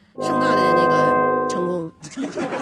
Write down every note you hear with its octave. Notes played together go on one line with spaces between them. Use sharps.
G#1 B3 C5